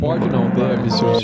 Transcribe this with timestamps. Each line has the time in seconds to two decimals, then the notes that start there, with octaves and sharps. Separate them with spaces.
0.12 C3 G#3
0.34 C#2 F#3
0.90 F3 A3 D#4 A#4 C5 F5